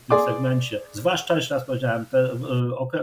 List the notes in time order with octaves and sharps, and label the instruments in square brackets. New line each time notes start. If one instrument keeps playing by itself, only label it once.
[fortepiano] G#4 D5 C6 D6